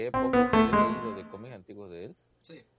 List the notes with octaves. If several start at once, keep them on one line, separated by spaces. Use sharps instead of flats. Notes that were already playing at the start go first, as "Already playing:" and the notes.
C4
B3
A3
G#3